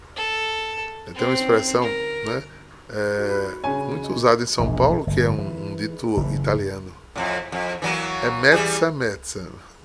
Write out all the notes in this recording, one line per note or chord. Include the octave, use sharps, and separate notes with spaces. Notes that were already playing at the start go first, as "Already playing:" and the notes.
A4
C4
A#4
C#3 G#5
E1 A#1
G1
E3
F#1 A2 E3
F2 A2
F2
E3 F#3 A#3
E3 G3 G#4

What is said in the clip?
Tem uma expressão né, é, muito usada em São Paulo, que é um, um dito italiano. É mezza mezza.